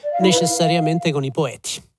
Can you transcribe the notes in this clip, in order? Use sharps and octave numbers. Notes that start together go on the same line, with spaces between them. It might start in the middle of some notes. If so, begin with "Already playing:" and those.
D5
F5
E4
B4
F5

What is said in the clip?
necessariamente con i poeti